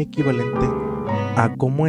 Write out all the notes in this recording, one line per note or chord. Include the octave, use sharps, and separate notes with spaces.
G#4 B4
F1 D2 G4
G#2 B3 C#5 A#5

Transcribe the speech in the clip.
equivalente a cómo